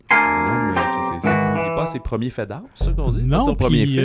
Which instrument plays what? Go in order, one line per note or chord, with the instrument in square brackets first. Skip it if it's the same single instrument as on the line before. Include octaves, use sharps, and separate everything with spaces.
[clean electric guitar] D2 A#3 A4 A#4 G#5 C6
B1 C4 G4 C5 G5 A#5
G#2 D#3 E3 F#4
E3
[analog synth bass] F#1